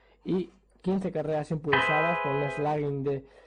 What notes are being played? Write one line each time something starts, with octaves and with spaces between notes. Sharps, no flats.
G#4 B4 C5 E5